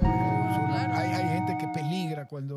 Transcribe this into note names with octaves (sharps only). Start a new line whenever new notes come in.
G#2 B2 F3 D#4 E4 F#5 A#5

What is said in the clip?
eh, pero- pero una- claro. hay, hay gente que peligra cuando